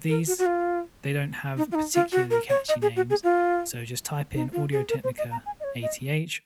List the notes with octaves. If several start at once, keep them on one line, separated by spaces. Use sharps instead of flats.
A#4
F#4
F#4
F4
D#4
F4
D#4
F4
F#4
A#4
C#5
D#5
G#4
F#4
G#4
F4
D#4
F4
G#4
A#4
C5
D#5
A#5
G#5
D#5
C#5
D#5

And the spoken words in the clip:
these, they don't have particularly catchy names. So just type in Audio Technica ATH